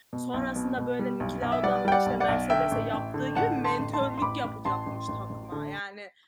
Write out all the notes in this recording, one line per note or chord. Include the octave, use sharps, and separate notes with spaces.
B2
B1
B2
B2
G3
B1
B1
E5
G3 D5 F#5
G3 G5
D5 F#5
B1
D5 F#5
B1
D3 E5 G5
A1
A1
D3
A1 F#5 A5
D3
A5 C6
A1
A5 C6
A1
C6
A1 B5 D6
A1
A1 A5 C6
A1
A1
A1
D3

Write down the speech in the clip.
sonrasında böyle Niki Lauda'nın işte Mercedes'e yaptığı gibi mentörlük yapacakmış takıma. Yani